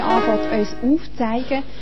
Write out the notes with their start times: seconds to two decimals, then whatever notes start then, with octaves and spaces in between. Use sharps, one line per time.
0.03 D#4
0.10 F#4
0.17 G#4
0.23 D#4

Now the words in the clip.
anfängt, uns aufzuzeigen